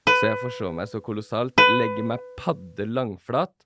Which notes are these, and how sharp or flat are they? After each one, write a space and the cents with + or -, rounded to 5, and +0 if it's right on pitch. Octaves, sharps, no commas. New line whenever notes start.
B4 +20
B4 +20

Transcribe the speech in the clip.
Så jeg forså meg så kolossalt. Legger meg padde langflat.